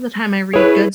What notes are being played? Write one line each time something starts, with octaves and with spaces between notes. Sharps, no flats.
E4 G#4 B4 C#5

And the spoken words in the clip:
the time I read good